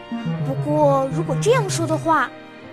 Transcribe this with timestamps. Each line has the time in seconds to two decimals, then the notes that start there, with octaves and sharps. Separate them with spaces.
0.12 A#3
0.25 E3
0.40 D3
0.54 C#3
0.69 D3
0.82 D3
1.11 D#3
1.26 D#3
1.48 D3
1.69 C3
1.80 B2
1.90 C3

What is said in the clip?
不过如果这样说的话，